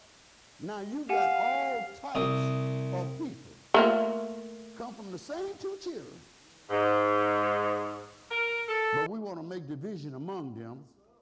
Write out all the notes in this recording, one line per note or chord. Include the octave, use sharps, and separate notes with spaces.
G4 F5 F#5 G#5
C2 D#6
A3 A#3 F4
G#2
A#4
A4